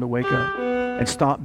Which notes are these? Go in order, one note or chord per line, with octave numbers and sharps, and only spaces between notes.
G4
B3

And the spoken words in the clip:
to wake up and stop